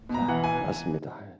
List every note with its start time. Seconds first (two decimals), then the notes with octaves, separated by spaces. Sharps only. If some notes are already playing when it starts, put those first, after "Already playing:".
0.09 B2 A#5
0.28 E3 F#5
0.44 G#5